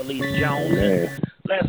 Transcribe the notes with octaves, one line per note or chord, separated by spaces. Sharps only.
C#3 C#5 A6 B6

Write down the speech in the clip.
Elise Jones. Last